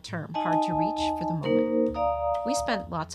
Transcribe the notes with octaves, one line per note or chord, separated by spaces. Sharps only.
D#4 D#5 G#5 A5
A#3 D#4 A#4 C5
D5 F5 A#5 D#6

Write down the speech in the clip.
term hard to reach for the moment. We spent lots